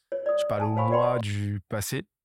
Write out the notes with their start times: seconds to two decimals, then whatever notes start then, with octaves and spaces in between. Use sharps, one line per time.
0.12 C#5
0.26 D5 D#6
0.60 G#5 A5
0.77 C5 C#5 F5 G#5 B5 C#6
0.91 C#5 D5 F#5 G5 B5 C6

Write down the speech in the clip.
Je parle au moi du passé,